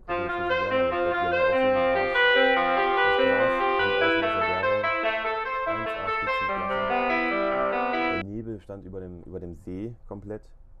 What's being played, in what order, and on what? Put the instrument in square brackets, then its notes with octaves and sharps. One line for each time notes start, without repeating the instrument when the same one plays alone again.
[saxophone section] F3
F4
C5
C4
F3
F4
C5
C4
F3
G4
B4
C4
F3
G4
B4
C4
F3
G4
B4
E4
A3
A4
C5
E4
A3
A4
C5
E4
A3
A4
C5
G3
C3
B3
E4
G3
C3
B3
E4